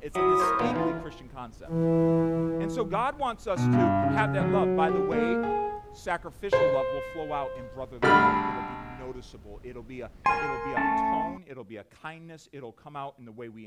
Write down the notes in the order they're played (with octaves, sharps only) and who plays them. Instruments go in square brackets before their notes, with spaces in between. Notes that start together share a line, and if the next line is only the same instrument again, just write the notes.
[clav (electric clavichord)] F#3 [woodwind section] E4 E5 D#6
[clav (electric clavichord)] A#4 C5 C#5
[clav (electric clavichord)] A#2 B3 F4 [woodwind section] E3 D#4
[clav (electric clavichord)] E3 [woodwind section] F4
[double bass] E3
[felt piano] B2
G2
C#3
F#3
G4
A#3
G#4
C5
[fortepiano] G#1 D3 G3 A3 B5 F6
[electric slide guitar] A#4 G#5 [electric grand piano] C6
[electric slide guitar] A3 C#4 A5